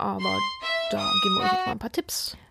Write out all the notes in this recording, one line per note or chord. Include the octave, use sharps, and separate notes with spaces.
C6
E5
D#6
F#4